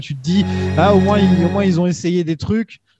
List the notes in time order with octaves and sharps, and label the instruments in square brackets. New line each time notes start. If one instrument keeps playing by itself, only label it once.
[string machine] F#2 C#3 F#3 G#5 A#6